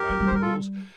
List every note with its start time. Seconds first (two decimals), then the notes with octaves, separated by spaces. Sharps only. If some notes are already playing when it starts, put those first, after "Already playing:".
Already playing: G4 A#4
0.09 G3
0.20 G3
0.27 C5
0.31 G3 A#4
0.42 F4 A4